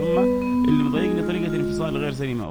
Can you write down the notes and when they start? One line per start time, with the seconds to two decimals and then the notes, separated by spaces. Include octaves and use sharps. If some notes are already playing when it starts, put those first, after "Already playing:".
Already playing: G3 B4
0.14 B3
0.42 B3
0.68 D#4
0.95 G#3 G#4
1.23 F4
1.50 F4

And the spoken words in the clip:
امها اللي مضايقني طريقة الانفصال غير سليمة